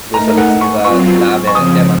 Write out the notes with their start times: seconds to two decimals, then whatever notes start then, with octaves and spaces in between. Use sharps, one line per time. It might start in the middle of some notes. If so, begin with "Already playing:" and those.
0.14 A3 D#4 A#4 A#5
0.38 F#5
0.61 C#6
0.85 F#3 C4 F4 C#6
1.47 C#6
1.55 C#3 F3 C4 D#6